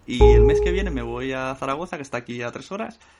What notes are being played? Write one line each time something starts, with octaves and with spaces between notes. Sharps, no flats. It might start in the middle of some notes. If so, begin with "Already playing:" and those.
A1 G#4